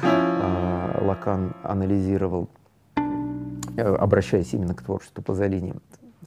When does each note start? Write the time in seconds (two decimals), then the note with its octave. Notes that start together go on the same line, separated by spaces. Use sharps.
0.03 F3 C#4 E4
2.97 B1 D4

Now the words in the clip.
э, Лакан анализировал, э, обращаясь именно к творчеству Пазолини.